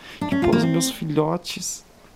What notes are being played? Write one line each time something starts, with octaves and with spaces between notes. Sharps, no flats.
D4
C#4
F4
A#3
C4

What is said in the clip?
que pôs meus filhotes,